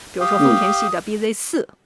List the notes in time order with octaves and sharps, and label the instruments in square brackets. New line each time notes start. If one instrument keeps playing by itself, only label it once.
[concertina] G4 F5 G5 [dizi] D#6